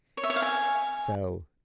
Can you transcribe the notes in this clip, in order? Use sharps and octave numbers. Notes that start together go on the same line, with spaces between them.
C#5
E5
C#5
F5
G#5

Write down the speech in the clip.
So